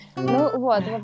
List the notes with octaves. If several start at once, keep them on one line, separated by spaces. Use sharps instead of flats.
C3 F#4
G4
A4